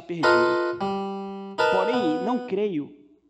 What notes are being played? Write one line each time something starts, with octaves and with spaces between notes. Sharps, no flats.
F4 A4 B4 D#5 F5 A#5
G3
D#4 A#4 B4 A5
B3